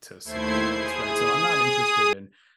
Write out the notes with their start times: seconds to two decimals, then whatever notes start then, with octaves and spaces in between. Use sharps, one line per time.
0.24 D#2 A3 E4 C5 G#6 C7
0.74 G#4 D#6